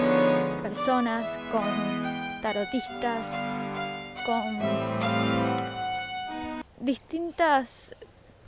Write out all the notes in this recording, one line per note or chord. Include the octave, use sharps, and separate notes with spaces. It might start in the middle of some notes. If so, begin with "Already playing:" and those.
Already playing: D3 F3 G#3 B3 D#4 C#5
D5
E3 G#3 B3 E5
D#5
G5
F#5
D3 G3 B3 F5
F5
F5
F#5
A2 E3 G3 C4 E5
F5
F#5
B3 D#4